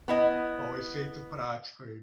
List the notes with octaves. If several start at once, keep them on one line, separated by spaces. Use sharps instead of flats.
B3 E4 D#5